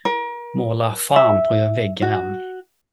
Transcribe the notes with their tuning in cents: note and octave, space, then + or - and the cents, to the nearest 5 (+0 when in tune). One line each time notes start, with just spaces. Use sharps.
A#4 +35
E5 -5
F#4 +5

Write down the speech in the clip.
måla fan på väggen än.